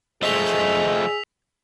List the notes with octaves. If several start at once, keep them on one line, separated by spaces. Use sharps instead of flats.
F3 A3 G#4 D#5 E6 B6 F7